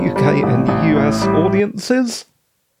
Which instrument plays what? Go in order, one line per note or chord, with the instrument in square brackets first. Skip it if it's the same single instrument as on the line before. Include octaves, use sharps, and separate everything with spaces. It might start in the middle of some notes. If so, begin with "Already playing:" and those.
Already playing: [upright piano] G1
G3
A1
A1
A2
G3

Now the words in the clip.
UK and US audiences.